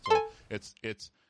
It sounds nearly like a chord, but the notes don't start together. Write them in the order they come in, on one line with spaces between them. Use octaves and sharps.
C6 A4 G#5